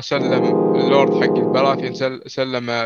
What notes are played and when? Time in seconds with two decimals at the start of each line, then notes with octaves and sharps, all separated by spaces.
0.16 B2 D#3 F3 G#3 G4 G#4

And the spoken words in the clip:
سلم اللورد حق البراثيان سل... سلم آه،